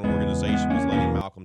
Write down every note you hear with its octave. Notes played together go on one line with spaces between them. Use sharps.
E2 C#3 G#3 B3
G#3 B3
A#3 C#4
E2 B2 A#3 C#4